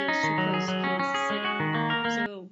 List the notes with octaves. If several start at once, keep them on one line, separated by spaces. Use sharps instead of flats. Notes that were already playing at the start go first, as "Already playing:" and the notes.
Already playing: C#4
D#4
D#3
F#3
G#4
F#3
C#4
C#4
G#4
G#3
F#4
D#3
A#3
A#4
A#3